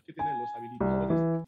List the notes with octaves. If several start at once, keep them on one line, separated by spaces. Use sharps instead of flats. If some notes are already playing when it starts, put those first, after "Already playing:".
G#5
C2
E3